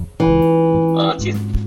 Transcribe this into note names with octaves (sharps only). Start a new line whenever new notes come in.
E3